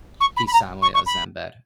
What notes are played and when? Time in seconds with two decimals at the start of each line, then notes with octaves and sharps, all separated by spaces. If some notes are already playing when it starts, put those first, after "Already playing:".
0.20 C#6
0.37 B5
0.47 B5
0.53 A#5
0.82 C#6
0.94 C#6
1.06 B5